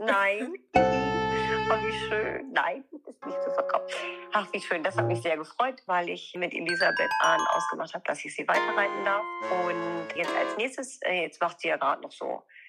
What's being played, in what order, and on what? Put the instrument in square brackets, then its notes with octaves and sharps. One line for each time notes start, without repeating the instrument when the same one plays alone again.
[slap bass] C2 A#2 [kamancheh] A4 [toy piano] C5 [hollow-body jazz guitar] F#5
[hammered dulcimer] F#3 C4 G#4
F4
[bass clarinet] A#2
[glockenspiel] G6
G#6
B5
A5
C6
D6
D6
[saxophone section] D#3 G#3 [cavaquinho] F4 A#4 [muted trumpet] C6
[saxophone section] A2 [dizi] C#5
[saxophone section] F#3 A3 G#4 [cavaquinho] D#4 E4 [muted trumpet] C5 [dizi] D5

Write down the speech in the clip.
Nein. oh, wie schön. Nein, ist nicht zu verkaufen. Ach, wie schön. Das hat mich sehr gefreut, weil ich mit Elisabeth Ahn ausgemacht habe, dass ich sie weiterreiten darf. Und jetzt als nächstes, äh, jetzt macht sie ja gerade noch so